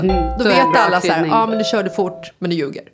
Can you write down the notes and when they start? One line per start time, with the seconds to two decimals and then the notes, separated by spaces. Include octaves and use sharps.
0.09 A#1 C5 G5
0.52 E3 B5
0.71 A#4 A#6
1.48 C5 E5